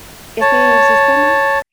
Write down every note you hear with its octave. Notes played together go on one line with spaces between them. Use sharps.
C#5 A5